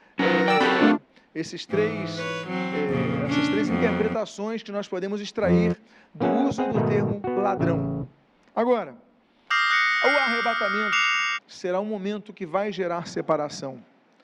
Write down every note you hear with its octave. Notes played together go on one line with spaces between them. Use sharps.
F#3 C#4 D#4 A#4 B4
D5 G5 E6
C4 F#4 G4 A4 A#4 G5 B5
A3 D4 F4
G#2 E3
B4 C#5
F#3 C4
F2 A#2 C#3
C#4 D4
F2 F#3 B3
F2
A#3 B3 C#4 G#4 E5 F#5
C4 G#4 D#5 F#5
G#2 B2 D#3 A3 D#4
B3 F#4
A1 C#3 E5
D6 D#6 F6 G6 A#6 C7
D#6 F#6 A#6 C#7
F6 F#6 C7
D6 F#6 C7 C#7 E7 F7